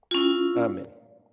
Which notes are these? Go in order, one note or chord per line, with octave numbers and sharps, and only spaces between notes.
C#4 E4 F4